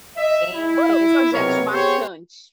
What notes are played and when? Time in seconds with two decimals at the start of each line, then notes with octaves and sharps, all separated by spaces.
0.17 D#5 E5
0.54 E4
1.33 B1 C3 B3 A#4 C#5
1.72 B3 G4 G#4 C5 C#5